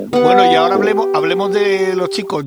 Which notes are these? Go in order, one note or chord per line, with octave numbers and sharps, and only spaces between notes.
B3 G4 F#5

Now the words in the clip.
bueno, y ahora hablemos, hablemos de los chicos.